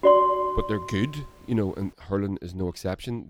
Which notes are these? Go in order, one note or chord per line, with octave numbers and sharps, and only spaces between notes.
F#4 D5 C6